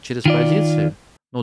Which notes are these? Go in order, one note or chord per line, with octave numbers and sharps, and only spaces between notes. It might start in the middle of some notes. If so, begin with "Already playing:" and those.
D#3 F4 D5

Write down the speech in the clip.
через позиции. Ну,